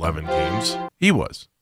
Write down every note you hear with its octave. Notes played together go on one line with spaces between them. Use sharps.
F3 E4 F4 G4 C5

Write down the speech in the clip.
11 games. He was.